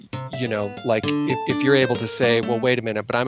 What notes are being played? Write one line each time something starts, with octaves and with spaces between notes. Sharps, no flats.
C3
E5
B3
F5
D3
A5
D4
C5
A#4
A#3
A3